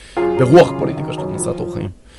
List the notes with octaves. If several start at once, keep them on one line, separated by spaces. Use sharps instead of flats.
F#2 F4 G#4
F#2
C#3
D#3
D#3
F#2
F3
F3